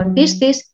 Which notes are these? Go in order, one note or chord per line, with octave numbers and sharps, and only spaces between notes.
F#3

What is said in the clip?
en Piscis